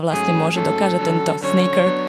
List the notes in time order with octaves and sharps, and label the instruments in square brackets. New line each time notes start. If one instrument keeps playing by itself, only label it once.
[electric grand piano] G#2 F#3 A3 C#4 [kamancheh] G#4
[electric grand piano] G#2 F#3 A3 C#4 [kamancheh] A4
[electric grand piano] D3 F#3 C#4
[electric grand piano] D3 F#3 C#4 [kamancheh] C#5
[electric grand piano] F#3 B3 D4